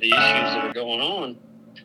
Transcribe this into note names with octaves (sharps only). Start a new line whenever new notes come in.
E5
D3 A3 C#4 F#5